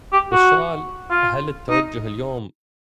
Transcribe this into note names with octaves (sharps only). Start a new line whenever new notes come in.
G4
F#4
F4
D#4